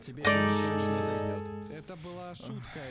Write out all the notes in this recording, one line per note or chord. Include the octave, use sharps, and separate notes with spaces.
G2 G#3 D#4 G#4 A4 D5